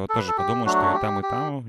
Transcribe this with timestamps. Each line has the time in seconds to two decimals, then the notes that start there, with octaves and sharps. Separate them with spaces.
0.09 A4
0.18 B4
0.28 A4
0.37 G4
0.66 F#3 A3 D4 F#4
0.95 G4
1.23 G4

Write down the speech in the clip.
вот тоже подумал, что и там, и там,